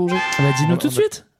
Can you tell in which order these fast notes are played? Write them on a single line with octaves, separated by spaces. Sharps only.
G5 C6 A5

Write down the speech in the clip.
Angers. Ah bah, dis-nous tout de suite.